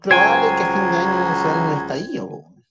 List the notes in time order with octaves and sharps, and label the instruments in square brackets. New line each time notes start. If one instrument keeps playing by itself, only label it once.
[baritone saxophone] C#2 [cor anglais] F#3 [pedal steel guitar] C5 G5 G#5 [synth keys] G#6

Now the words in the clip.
probable es que a fin de año se haga un estallido.